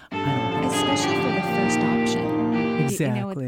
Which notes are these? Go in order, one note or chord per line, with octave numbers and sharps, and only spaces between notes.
G2 A4
A1
F3
D3
G2 G#4
A1
F3 G4
D3
F3
A#2
D#4
A#3
F3
A#2
D#4
A#3
E3 G4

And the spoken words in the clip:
I don't think so. Especially for the first option. Y- You know, Exactly.